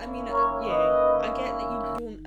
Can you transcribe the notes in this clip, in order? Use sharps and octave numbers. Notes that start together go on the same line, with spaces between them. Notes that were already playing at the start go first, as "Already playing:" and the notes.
Already playing: A#3 C#4 E4
A#4 C#5
B4 D#5